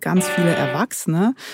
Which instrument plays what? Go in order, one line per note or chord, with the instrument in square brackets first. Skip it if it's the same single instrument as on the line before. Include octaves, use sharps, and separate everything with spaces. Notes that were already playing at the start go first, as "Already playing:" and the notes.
[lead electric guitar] F#3 G3 [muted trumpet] D4